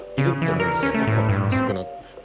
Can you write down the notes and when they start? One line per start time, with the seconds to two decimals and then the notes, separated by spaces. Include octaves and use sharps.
0.18 C#3
0.42 E3
0.60 A#4
0.83 C#4
0.94 A3
1.07 A2
1.29 G2
1.52 C4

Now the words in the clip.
いると思うんですよ。少な